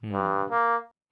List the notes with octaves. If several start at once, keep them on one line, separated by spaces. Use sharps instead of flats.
G2
A#3